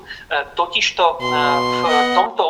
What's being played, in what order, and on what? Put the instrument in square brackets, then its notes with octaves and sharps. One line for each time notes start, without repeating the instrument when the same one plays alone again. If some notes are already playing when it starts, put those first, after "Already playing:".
[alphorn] B2 [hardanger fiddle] C6
[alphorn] B3 [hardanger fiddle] D#5 F#5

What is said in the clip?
E, totižto v tomto